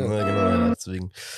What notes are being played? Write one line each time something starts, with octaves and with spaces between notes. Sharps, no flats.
E3 A#3 C#4 E5